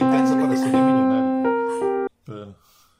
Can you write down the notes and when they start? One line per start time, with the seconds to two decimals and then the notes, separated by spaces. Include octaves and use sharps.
0.01 C4
0.74 C4
1.45 A#4
1.81 G4